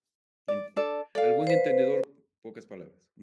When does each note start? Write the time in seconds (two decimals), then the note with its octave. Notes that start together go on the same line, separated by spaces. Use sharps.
0.48 D5
0.76 D4 A4 D5
1.15 A4 D5 F5
1.47 B4 C5